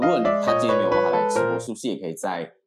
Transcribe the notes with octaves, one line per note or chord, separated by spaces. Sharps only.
F3 D#5 F5
G#3 D5 E5
A#2 C#5 D#5
A#2 B4 C#5
F3 B4 C#5
G#3 A4 B4
A#2 A#4 C5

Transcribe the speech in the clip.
如果他今天没有办法来直播，是不是也可以在